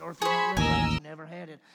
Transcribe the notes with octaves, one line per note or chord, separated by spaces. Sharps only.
G#4 C5 B5 C#6
A1 D#2 A#4 D#5 G#5 E6